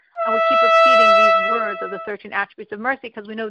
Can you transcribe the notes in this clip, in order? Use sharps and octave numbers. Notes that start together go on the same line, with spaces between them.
E5